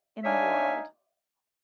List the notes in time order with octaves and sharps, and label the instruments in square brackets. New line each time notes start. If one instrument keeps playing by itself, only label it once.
[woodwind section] D4 D#4 C#5 E5 F5 G#5